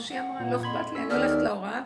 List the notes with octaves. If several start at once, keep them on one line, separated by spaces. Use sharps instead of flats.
F#5
A#2 A#3
F2 B5 C6 G#6
C#4 E6 B6
D#2 D#3 B3 G#4 A4 D5 F6